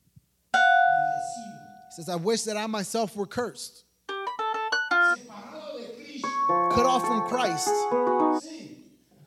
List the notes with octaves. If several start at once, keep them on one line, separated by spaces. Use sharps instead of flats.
F5 F#5
G4
B5
A4
A4
F#6
F4
C#5
F3
G5
A4
E6
F#5
G#4
B3
F#4
D#4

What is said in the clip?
maldecido, He says, I wish that I myself were cursed, separado de Cristo. cut off from Christ. Sí.